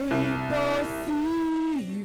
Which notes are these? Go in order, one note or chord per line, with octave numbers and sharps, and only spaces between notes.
C2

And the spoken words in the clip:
o impossível,